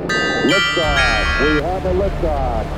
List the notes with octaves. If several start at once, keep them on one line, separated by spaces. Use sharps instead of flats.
D#6 G6 A6 B6
D6 F6 B6 D7 F#7 G7
F6 G#6 A#6 C#7 D#7
C#6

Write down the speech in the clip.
Liftoff. We have a liftoff.